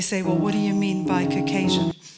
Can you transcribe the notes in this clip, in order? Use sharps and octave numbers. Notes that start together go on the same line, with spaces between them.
E3
D#3
C#3
D#3
F#3
E3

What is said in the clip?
say, well, what do you mean by Caucasian?